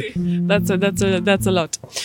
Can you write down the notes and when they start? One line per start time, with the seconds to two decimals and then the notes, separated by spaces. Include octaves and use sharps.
0.16 F3
0.57 A2
0.98 A2
1.40 A2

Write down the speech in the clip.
60 that's a, that's a that's a lot.